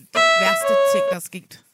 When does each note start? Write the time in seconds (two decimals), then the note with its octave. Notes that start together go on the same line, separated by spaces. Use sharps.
0.15 E5
0.61 C#5